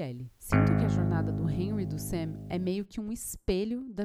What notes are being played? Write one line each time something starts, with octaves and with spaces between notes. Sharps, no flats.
G#1 G#2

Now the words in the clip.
Ellie. Sinto que a jornada do Henry e do Sam é meio que um espelho da